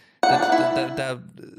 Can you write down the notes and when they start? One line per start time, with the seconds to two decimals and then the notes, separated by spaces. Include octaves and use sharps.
0.23 F#5
0.33 D4
0.42 F#5
0.52 E4